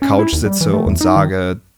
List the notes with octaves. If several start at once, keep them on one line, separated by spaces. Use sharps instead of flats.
C#4
E4
D#2
G3
E3
A3
E2
D#4
D#3